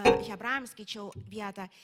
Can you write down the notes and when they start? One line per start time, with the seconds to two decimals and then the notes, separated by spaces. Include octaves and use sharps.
0.05 B3 C#4 D4 G#4 A#4 C5